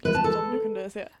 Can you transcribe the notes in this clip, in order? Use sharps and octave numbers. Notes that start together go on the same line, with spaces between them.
B4
A5
A4